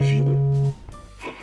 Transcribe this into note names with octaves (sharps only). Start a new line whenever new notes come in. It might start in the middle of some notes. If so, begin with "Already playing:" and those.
C#3